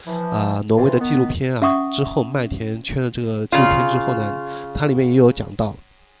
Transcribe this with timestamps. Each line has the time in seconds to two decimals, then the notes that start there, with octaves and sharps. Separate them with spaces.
0.07 E3 F3
0.77 E3 F3 C4 F4
1.00 D#3 B3
1.62 C#4 E5 F#5 C#6 D#6
3.52 C#3 F4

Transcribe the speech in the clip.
啊，挪威的纪录片啊之后，麦田圈的这个纪录片之后呢，它里面也有讲到，